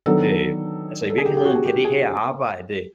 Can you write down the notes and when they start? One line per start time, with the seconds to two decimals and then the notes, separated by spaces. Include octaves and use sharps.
0.06 D#3 F#3 B3 D4 A4
1.10 A4
1.18 G#4
1.25 G4
1.37 G4
1.45 F#4
1.55 G#4
1.65 G4
1.85 G#4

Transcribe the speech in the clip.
øh, altså i virkeligheden kan det her arbejde